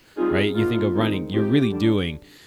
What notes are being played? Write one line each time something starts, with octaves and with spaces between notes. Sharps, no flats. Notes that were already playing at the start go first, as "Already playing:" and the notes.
G3 C4 D#4 F4 G#4
D3 F3 A#3 D#4 F4
D#3 G#3 C4 D#4
F3 G#3 C4 D#4 G4
D3 G3 D4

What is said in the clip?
right? You think of running, you're really doing